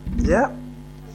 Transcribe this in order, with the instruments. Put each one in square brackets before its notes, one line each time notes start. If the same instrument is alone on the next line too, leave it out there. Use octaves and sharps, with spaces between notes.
[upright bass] F#3
A#3
B3
G#3
B3